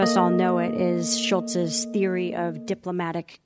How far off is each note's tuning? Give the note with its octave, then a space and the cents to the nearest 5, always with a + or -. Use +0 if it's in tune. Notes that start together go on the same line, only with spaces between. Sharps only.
A#3 +0 A4 +0 D#5 +0